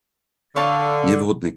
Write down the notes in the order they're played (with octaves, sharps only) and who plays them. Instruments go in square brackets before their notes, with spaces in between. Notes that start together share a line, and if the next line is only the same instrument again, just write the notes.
[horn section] D3 [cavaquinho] C#5 F5 A5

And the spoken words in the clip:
Nevhodné